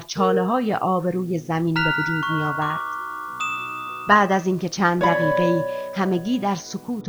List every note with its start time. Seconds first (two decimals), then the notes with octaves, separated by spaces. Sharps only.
0.18 A#4
1.76 A#5 F6 F#6 B6 F7
2.23 C#6
2.62 D6
3.40 D#6 E7
5.01 C#5 D5 B5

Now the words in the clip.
چاله های آب روی زمین به وجود می آورد. بعد از اینکه چند دقیقه همگی در سکوت